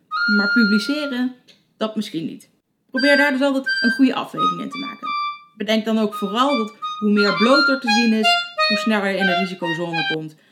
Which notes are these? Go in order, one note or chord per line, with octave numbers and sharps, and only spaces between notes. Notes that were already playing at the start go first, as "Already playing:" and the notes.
D#6
F6
G6
G6
D#6
D6
D#6
D6
D#6
D6
D#6
F6
C6
D6
D#6
F6
G#5
F5
D#5
G5
F5
A#5
G#5
G5